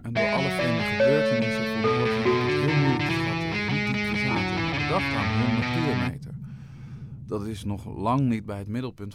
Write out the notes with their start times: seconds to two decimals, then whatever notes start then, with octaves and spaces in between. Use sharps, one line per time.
0.17 G#3 E5
0.38 F#3
0.59 E3 D5
0.79 G#3
1.00 A3 C#5
1.42 A3
1.84 B2 A4
2.05 A2
2.25 B2 F#4
2.47 D3
2.68 D3 E4
2.76 D4
2.85 E4
3.00 D3
3.09 E3
3.52 G#3
3.69 F#3
3.72 G#3
3.94 G#3
4.15 G#3
4.31 E4
4.36 F#3 D4
4.56 E3
4.73 C#3
4.78 D3
4.99 C#3
5.20 A2
5.62 B2